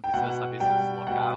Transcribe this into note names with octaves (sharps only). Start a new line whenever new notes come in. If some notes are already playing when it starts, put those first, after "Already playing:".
G5
B2 F#5
G3 G5
B2 F#5